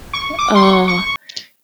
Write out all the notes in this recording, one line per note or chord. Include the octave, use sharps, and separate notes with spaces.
C#6
D6
C6
C#6
C#6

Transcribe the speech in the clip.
Ja,